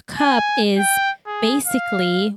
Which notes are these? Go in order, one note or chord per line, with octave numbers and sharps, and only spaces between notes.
G#5
G5
G#4
F5